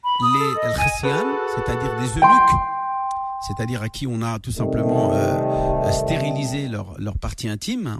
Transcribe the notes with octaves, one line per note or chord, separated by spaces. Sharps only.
B5
D#6
A4
D#5
G#5
F#4 G#4 A4 B4
G5 C6
C3 D#3 G3 A3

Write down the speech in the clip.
les al c'est-à-dire des eunuques c'est-à-dire à qui on a tout simplement euh, euh, stérilisé leur, leur partie intime.